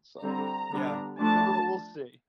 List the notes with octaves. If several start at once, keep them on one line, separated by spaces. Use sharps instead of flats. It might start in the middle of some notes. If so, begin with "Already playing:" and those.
D3 G3 C4 A#5
D3 G3 B3 D4
F3 A3 D4 A5